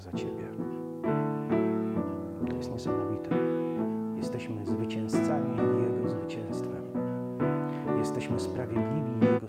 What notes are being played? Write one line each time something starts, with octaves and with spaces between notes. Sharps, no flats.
A2 E3 A3 F#4
E3 B3 F#4
D3 A3 E4
A2 F#3 A3 E4
F#2 E3 D4
E2 B2 B3 F#4
E3 D4 F#4
E3 B3 F#4
A2 A3 E4
E3 B3 E4
A2 A3 E4
A2 E3 B3 E4
B2 F#3 B3 D4 F#4
E3 D4 F#4
B2 F#3 D4 F#4
B2 F#3 B3
D3 B3 E4
D3 A3 D4 F#4
F#2 E3 D4 F#4
A2 A3 E4
A2 E3 B3 F#4